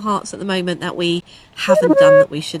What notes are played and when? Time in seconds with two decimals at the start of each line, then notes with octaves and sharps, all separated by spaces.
1.69 C#5
1.75 D#5
1.82 B4
1.88 D#4
1.95 C#5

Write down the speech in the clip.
hearts at the moment that we haven't done that we should